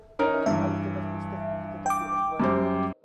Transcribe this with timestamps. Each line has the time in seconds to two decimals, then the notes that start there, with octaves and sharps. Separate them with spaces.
0.19 C#4 D#4 A#4
0.46 G2 E3 E5
1.86 G5 D6
2.40 F#2 G3 C5